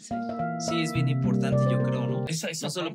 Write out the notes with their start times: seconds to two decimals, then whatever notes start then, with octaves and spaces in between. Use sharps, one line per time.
0.11 A#3 F5
0.29 E5
0.39 E3 F5
0.67 A#3 E5
0.95 C3
1.24 G3 A#3
1.52 C3 D5
1.66 C5
1.80 G3 A#3 A#4
1.95 A#4
2.08 D3 G4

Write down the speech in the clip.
Sí. Sí, es bien importante, yo creo, ¿no? Esa- esa no solo parte.